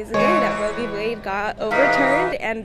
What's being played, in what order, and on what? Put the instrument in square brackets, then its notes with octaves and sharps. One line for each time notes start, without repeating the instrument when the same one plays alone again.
[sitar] E2 E3 [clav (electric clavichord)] G#3 C#5
[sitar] C3 G#3 [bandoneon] E3 D#4 [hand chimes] F5 F6 B6